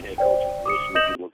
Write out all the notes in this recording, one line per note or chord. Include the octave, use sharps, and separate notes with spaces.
C5 D5 G5
D6 D#6 C#7
D#5 D#6 G6 A#6 E7 F#7